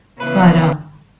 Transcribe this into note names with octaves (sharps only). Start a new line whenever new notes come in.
C#3 E3 B3 B4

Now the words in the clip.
para